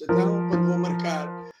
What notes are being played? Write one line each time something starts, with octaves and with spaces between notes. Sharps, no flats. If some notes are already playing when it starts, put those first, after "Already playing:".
F3 A#4
F3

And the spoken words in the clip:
Então, quando vou marcar,